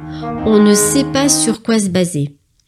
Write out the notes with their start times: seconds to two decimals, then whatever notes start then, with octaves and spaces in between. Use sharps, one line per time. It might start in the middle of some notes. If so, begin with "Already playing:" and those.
Already playing: D#2
0.21 A#3
0.37 D#3 C4 D#4
0.51 G#3
0.79 D#2
1.22 D#3 C4 D#4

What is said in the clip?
on ne sait pas sur quoi se baser